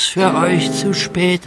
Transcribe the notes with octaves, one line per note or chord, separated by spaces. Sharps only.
C3 D#3 G#3 A3 C4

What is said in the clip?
für euch zu spät